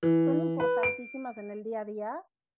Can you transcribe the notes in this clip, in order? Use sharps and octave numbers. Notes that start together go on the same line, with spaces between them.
E3
B4
D7